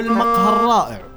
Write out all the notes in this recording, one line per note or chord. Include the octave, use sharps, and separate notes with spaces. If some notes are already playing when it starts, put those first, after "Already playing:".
A#3
G3
A#3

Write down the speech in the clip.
المقهى الرائع